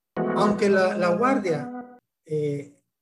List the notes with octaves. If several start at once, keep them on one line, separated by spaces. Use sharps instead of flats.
E3 F3 G#3 A3 B3 F#4
G#3
B3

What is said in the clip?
aunque la, la Guardia eh,